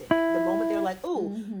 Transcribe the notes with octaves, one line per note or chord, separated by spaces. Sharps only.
E4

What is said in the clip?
in it. The moment they're like, ooh, Mm-hmm.